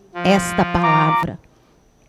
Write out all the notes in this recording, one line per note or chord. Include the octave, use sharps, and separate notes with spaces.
F3
A#5 D6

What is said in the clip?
esta palavra,